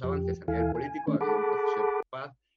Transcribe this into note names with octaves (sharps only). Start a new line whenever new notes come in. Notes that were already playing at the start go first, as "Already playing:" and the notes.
F2 F3 G4
D#2 E3 E4 A4 F5 G#5
G#5
D#3 A3 C#4 D4
G#4 A4 F#5 A5 B5 D6